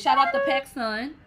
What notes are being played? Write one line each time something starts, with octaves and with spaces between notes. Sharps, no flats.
A5
C#6
F5
C#5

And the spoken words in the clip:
Shout out to PacSun.